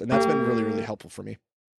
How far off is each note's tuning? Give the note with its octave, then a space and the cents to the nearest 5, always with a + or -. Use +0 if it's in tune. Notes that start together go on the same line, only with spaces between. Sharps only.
A#3 -45 G4 +0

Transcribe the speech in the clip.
And that's been really, really helpful for me.